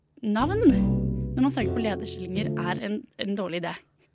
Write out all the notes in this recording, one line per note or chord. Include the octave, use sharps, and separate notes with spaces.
A1 D#2
B1 C3 G3 A#3 B4
F2 C3 F#4
D3 F3 A3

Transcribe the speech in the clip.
navn når man søker på lederstillinger, er en, en dårlig idé.